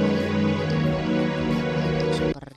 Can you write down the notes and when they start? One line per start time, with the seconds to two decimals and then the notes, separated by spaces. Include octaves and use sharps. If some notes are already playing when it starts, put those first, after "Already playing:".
Already playing: F#2 D#3 G#3 B4 C#5
0.14 C#5
0.60 D#2 D#3 F#3 A#3 C#5
0.91 B4
1.23 B4